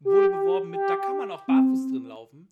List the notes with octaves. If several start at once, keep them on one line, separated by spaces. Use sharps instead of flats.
G4
G4
C4